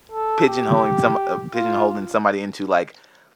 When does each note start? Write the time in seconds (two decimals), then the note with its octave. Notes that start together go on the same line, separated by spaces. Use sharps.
0.12 A4
0.47 G4
1.55 F4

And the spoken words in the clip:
pigeonholing some uh, pigeonholing somebody into like